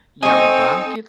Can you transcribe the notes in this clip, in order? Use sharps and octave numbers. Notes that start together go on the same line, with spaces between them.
C4 D#4 A4 D#5 G#5 C#6